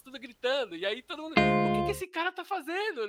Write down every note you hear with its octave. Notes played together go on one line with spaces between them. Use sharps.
D2 G#3 F4 C5